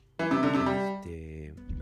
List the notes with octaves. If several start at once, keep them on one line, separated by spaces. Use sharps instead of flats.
E3
C3
D3
C3
G3